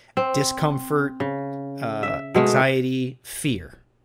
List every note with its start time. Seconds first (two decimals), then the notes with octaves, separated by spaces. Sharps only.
0.17 C4
1.20 C#3
2.03 E5
2.35 B2 G#3 A3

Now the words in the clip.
discomfort uh, anxiety fear